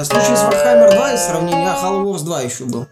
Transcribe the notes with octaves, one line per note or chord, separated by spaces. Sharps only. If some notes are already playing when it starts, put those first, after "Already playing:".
C#3 G#3
D3
F3
C#4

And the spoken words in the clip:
А в случае с Warhammer 2 и сравнение... А, Halo Wars 2 еще был.